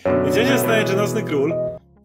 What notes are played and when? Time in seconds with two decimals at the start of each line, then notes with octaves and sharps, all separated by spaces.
0.06 F#2 B2 D3 C#5
0.46 B2 A3 B3
0.64 B2 E3 G#3
1.51 D#5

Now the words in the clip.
Więc ja się zastanawiam, czy Nocny Król